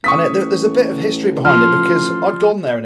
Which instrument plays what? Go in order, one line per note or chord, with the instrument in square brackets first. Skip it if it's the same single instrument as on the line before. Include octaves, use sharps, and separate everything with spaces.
[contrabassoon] A1 [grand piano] C#6 D#6 B6
[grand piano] F3 [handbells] C6 F6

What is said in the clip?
And it, there, there's a bit of history behind it because I'd gone there in